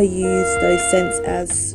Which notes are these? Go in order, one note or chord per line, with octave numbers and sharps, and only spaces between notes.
A#4 F5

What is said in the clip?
use those scents as